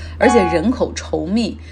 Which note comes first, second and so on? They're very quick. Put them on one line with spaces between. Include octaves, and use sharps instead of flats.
G#5 F#5 C#6